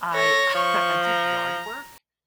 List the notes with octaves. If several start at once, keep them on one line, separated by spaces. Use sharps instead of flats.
A4 C#5 A#6
F3 C#6
A#5